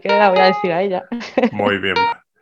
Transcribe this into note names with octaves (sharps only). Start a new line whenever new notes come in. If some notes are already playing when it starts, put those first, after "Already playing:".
A#4
G#4
A#4